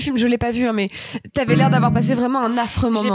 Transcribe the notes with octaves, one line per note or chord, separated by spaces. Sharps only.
D3 F3 G3 A3 D#4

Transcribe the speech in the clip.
film, je l'ai pas vu, hein, mais t'avais l'air d'avoir passé vraiment un affreux J'ai moment.